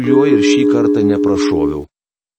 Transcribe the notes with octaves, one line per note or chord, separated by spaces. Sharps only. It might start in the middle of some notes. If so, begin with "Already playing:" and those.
D4 G#4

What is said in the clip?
juo ir šį kartą neprašoviau.